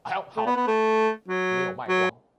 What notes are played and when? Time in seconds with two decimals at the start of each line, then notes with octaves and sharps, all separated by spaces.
0.36 A3
0.46 B3
0.56 B3
0.67 A3
1.28 F#3
1.88 F#3